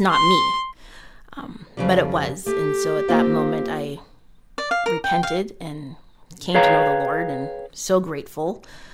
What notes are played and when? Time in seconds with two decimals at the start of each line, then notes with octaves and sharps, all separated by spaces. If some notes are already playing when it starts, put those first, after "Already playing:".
0.10 C6
1.77 F2 C#3 G3
2.46 A3 G4
3.08 A#3 C4 F4
4.58 D5
4.71 F5
4.86 A#4
5.04 G5
5.23 F5
6.54 G#4 B4 C#5 F5 G5 A#5